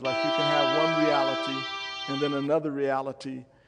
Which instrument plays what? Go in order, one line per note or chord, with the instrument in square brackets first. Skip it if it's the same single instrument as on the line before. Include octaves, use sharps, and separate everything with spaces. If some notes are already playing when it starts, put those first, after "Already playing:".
[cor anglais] E4 [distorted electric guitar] G4